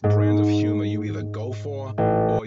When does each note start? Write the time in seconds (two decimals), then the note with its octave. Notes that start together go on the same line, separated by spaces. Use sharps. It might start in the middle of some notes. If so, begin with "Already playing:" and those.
0.04 G#2
1.98 A1